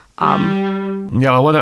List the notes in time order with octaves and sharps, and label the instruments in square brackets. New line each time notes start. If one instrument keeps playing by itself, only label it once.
[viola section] G3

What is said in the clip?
Um, yeah, I want to.